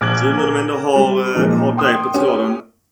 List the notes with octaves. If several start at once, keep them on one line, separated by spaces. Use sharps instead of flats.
A#1 D6 F#6 G#6 F#7
A#4
G3
A#2 F3 G#3 D#4
G5 C6 D#6
C#4 G4